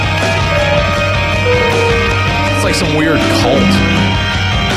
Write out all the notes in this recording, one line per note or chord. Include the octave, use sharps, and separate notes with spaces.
E5
D5
D5
B4
A#4
A#4
D4
C#4
D4
E4
E4
C#4
B3
G3
E3
E3